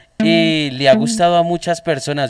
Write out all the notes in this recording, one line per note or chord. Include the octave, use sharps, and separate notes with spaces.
A3
A3
A#3
A3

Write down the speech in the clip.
eh, le ha gustado a muchas personas.